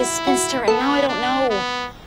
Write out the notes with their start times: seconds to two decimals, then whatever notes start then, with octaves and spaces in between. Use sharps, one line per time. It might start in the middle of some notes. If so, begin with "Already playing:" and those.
Already playing: E4 F#4
0.27 F#4
0.68 B3 A4
1.09 D4
1.50 B3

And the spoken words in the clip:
a spinster, and now I don't know.